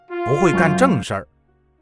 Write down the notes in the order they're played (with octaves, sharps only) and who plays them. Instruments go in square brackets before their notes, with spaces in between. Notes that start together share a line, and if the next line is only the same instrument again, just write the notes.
[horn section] F4
[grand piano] F#2 C#6 G6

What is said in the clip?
不会干正事儿。”